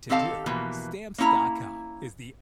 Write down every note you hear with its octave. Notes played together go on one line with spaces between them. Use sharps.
D#3 C4 G4 A4 F5 A5
B2 E3 F3 A#3
A#3 C#4 E4 A#5